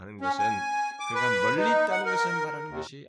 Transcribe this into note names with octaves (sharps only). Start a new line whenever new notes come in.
C#4
G#5
D6
B4
D#4
F#5
A#4
D#2